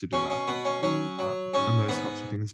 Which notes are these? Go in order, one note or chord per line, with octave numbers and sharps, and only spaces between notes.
B2 C#4
C#4
B2 B3
C#4
F#3 C#4
F#3
G#2 C#4
G#2 B3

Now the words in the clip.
to do that. Mm. And those types of things.